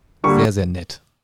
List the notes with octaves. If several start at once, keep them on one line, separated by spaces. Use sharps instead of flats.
D3 G3 A#3 C#6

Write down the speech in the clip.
sehr, sehr nett.